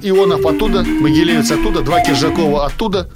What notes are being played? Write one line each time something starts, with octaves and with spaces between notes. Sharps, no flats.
G4
D4
A#3
D#4
A#3
E4
F5
C#4
E4
G3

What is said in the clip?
Ионов оттуда, Могилевец оттуда, два Киржакова оттуда.